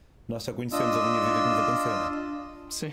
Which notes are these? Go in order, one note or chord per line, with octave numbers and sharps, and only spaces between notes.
D4 F4 D#5 E6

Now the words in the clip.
nós só conhecemos a linha de vida que nos aconteceu, né? Sim.